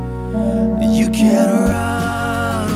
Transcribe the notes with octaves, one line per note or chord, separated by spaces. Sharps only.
A3
G3
A3
A3
G3
A3